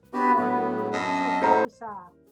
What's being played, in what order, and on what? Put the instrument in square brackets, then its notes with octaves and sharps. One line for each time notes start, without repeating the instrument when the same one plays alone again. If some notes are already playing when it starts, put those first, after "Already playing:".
[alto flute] B3 [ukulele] D4 C#5 [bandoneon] F#4 G4 B4
[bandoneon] A2 F#3 [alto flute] B3
[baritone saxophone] F#2 [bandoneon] D#5 [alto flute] A5
[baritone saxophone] A2 [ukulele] C5 F#5 A#5